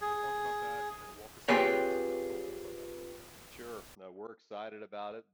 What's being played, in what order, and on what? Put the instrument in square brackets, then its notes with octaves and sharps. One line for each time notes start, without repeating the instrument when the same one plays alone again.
[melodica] G#4
[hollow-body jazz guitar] C4 F4 G4 G#4 B4 C#5